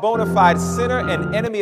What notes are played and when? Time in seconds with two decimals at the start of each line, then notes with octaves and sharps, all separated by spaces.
0.13 F1 F2 C3 F6
0.44 D#6
0.72 D#6
1.02 D2 D3 F3 F6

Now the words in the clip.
bona fide sinner and enemy